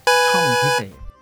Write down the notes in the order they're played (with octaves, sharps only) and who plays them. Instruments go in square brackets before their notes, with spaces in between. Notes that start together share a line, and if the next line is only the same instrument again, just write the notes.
[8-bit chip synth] B4 G#5